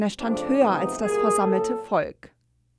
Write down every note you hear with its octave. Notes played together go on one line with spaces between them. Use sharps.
F2 C#3 F3 A3 C4 D4
F2 C3 E3 G#3 B3 D#4
A#2 G3 A#3 G#4
A#2 F#3 A#3 A4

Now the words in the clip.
er stand höher als das versammelte Volk.